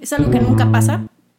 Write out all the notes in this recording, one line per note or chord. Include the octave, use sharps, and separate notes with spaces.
D3
B2
B3
A#2
A2